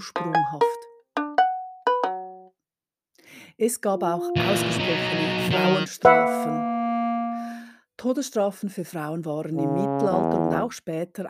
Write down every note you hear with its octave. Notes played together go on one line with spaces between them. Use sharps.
F3
G#5
A#4
D4
F#5
B4
F#3
F4
A#2 E3
F#3 D#4
D#3 F#3
A#3 B4 E5 F#5
C#3
E2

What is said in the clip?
sprunghaft. Es gab auch ausgesprochene Frauenstrafen. Todesstrafen für Frauen waren im Mittelalter und auch später